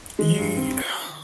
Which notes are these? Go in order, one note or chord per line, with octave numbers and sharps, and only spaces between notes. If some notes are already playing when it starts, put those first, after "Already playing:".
G#3
G2
C4